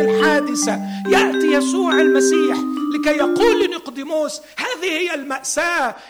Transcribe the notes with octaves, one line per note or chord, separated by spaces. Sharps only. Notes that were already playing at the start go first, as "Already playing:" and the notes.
Already playing: G3 A4
D4
G3
C4 G4
G4
C4
C4 G4
D#4
D4
F4